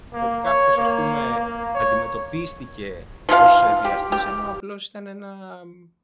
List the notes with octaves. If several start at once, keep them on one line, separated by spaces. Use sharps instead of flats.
A#3
C#5
A#3
A#3
C#5
F3 F4 G#4 F5
G4
G4